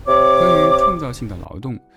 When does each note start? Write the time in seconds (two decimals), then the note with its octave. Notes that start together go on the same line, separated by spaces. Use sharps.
0.08 C3 C#5 D6